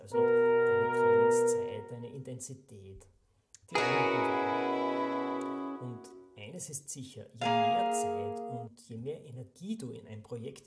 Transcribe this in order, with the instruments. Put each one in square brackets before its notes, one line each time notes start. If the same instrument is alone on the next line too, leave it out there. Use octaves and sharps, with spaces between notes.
[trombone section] B2 B3 A#4
[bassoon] B2 [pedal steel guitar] C#4 G#4 [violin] E4 [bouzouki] F#4 A#4
[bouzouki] A#3 G#4 F5